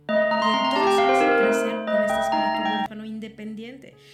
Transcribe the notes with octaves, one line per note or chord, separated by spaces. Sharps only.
A3 D#5
A3 A#5
C6
C4 A#5
A#5
G4 A5
G5
C4 F5
C5
D#4 A#4
A3 C5
A3
A3 D#5
A3 G5
D#4 A#5
D#4 A#5
G5